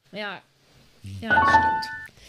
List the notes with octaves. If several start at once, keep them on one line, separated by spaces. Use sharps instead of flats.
F#6
A5
C#6
A6
A5